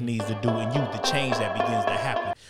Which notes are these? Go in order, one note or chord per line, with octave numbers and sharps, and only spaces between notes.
D4
E4
D4
C4
E4
F4
E4
F4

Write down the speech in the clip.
needs to do in you, the change that begins to happen.